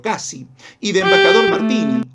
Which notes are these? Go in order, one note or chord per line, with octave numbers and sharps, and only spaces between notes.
G4
A3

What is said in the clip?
casi, y de embajador Martini,